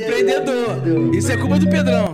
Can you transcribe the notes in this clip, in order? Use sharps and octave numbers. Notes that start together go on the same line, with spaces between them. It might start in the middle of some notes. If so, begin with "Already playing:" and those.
A4
G4
F#5
B3
C3
E4
B3
G2
A#6
F#3
D5
D#5